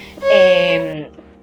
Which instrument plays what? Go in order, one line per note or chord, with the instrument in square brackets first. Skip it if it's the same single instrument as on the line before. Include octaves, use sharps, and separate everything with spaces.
[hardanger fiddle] C#5